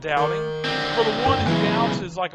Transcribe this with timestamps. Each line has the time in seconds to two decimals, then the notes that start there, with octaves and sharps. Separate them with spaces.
0.17 D#3 D6
0.65 D3 C4
1.26 F#2 G5
1.46 B1 C#3 E3 G#3 E4 F4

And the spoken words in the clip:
doubting, for the one who doubts is like